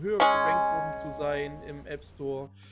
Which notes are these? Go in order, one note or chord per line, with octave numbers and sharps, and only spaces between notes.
G#3 C#4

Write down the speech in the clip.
höher gerankt worden zu sein im App Store